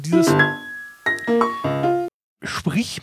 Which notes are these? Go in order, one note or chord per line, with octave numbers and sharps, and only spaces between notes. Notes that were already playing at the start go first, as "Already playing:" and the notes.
E4
G1
G#6
A#6
A#3
C#6
C#2
F4